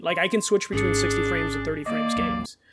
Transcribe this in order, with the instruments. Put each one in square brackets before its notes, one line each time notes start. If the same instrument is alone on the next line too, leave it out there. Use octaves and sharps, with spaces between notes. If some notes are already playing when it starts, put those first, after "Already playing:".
[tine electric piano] C6
[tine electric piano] G#1 G#2 C#7 [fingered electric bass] C#4 [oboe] D4 [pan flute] G#4
[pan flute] A#3 [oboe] D5 [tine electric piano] D#5 D6
[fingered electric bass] A1 D#2 F#3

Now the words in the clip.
Like I can switch between 60 frames and 30 frames games,